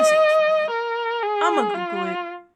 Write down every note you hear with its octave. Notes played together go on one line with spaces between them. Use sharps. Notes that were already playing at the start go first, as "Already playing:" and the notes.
Already playing: D#5
A#4
G#4
F4